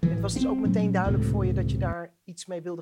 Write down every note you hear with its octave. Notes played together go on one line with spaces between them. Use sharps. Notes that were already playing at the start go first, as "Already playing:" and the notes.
A1 E3
C4
A#2 F#3 A3 C#4
E1 C#2 A2 C3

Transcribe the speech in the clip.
En het was dus ook meteen duidelijk voor je dat je daar iets mee wilde